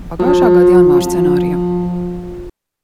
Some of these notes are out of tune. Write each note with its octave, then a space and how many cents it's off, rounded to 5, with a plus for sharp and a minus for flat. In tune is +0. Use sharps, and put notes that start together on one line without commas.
F3 +35
F3 +25